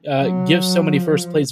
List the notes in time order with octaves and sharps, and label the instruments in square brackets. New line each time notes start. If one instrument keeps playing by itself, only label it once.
[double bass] F#3
F3